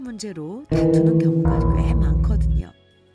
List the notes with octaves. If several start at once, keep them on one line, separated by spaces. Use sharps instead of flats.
D#3 E3
A#1 D#2